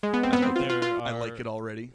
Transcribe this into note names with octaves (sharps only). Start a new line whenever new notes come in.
G#3
B3
C4
B3
C4
F4
F4
F4